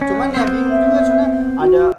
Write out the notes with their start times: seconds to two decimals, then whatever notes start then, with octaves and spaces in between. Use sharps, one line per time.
0.01 C#4
0.34 B3 C4 C5
0.71 E5
1.61 F#4